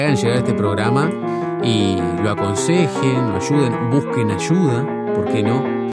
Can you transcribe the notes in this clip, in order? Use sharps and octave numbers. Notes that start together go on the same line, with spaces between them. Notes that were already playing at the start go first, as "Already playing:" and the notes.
G3 G#4
A#2
G#3
E4
G#4
A#2
E3 F4
E3
G3
A#3
E3
E3
E4 G4
C3
G3
C#4 A#4
E4
C3
E3
E3
A#3
C5
C#4 A#4
E3
G#4
E3
A#2
A#2
G#3
C4 G4
A#2
A#2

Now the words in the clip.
hagan llegar este programa y lo aconsejen, lo ayuden, busquen ayuda, ¿por qué no?